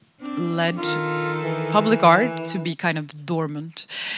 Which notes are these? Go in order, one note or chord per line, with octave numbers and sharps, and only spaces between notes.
C4 D4
D#3 F4 A4
E3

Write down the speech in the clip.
led public art to be kind of dormant.